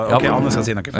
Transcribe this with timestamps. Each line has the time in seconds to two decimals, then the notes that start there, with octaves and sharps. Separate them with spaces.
0.20 D2 D3 F3 A3
0.50 F3 A3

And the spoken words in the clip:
Ok, Anne skal si noe.